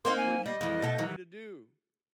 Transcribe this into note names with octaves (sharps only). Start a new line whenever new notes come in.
A#3 C4 D#4 C6
G#5
G3 D#5
F2 E3
B2 A4
D#3 E3 F#3